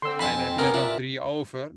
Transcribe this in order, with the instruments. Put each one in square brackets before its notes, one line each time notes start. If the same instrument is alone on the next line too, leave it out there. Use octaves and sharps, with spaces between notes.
[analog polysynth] D3 C4 [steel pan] C6 E6
[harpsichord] F2 G#5 A5 [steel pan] B5
[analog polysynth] C4
[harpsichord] C3 B3 C#4 [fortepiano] A#4
[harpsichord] D4 [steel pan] F4 [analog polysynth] E5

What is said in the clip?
En dan heb je er nog drie over.